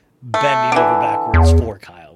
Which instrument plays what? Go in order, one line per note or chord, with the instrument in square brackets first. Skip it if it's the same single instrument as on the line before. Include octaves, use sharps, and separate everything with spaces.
[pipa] A3
D3 E3
[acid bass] E2